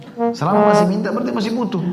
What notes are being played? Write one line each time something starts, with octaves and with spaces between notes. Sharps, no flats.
A#3
G#3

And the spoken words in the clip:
Selama masih minta berarti masih butuh.